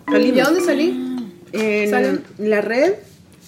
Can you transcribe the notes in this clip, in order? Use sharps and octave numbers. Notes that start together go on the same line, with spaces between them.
D4 B4
F4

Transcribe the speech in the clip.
Salimos. ¿Y a dónde salí? En ¿Salen? la red